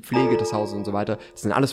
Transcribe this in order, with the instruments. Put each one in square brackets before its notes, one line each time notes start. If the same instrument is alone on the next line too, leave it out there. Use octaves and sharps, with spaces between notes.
[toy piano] F4 A4 D5 G#5 A#5